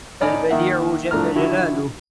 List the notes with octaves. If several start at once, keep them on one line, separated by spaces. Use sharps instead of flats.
A1 D#4 D5 G#5 B5 F6
D#3 A#3 E5 F#5
C2 F3 A3 D4 A#5 F6
D3 D#3 F3 E4 F#4